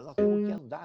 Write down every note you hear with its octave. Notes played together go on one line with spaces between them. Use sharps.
G#3